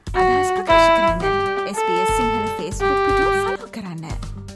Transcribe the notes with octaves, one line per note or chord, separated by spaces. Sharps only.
F#4
E4
G4
A4
G4